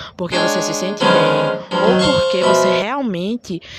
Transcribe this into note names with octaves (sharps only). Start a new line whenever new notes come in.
G#3 D4 C#5 G5
D3 D#3 F3 G#3 B3 C#4
G2 F3
D#3 F#3
C5 F5 A5 C#6
B2 F3 E5 B5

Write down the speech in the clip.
porque você se sente bem, ou porque você realmente